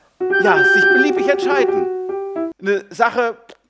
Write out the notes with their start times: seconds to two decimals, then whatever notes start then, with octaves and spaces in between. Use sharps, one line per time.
0.20 F#4
0.30 G4 G6
0.39 F#4
0.44 G4 F#6
0.55 F#4 G6
0.64 G4
0.73 F#4
0.82 G4
0.90 F#4
0.98 G4
1.08 F#4
1.16 G4
1.25 F#4
1.33 G4
1.42 F#4
1.51 G4
1.59 F#4
1.68 G4
1.76 F#4
2.09 G4
2.36 E4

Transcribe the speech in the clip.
ja, sich beliebig entscheiden. Eine Sache,